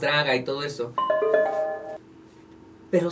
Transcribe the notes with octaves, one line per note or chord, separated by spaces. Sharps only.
C6
D#5
A4
D#5
G5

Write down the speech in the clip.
draga y todo eso. Pero